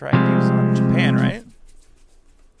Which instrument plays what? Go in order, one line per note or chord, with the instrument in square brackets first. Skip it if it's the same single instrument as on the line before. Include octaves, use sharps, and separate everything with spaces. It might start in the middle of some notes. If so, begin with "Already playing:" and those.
[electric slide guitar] C3 F3 G3 G#3 C4